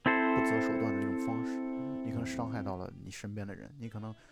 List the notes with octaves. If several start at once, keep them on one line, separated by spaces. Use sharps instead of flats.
C4 E4 A4 C5